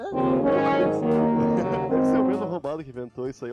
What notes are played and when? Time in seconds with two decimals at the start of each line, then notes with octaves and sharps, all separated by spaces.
0.12 D#2 C#3 F3 C4
0.42 G#2 D#3 F#3 C#4
0.71 G#2 D#3 F#3
1.00 D#2 D#3 F#3 A#3
1.30 F2 D#3 F#3
1.60 D#2 C#3 F#3
1.88 F#2 D#3 G#3 C4
2.18 G#2 F#3